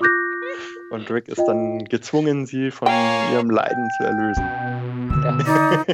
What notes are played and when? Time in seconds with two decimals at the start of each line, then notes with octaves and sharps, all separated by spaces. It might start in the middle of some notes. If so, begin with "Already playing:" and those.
0.01 F4 C#6 D6 F#6 G6 A#6
1.38 F4 D#5 G5
2.86 A#3 C#5 F5 G5 G#5
3.69 G5
4.37 B2 C#4
5.10 D3 D#3 E6
5.46 D#4 D5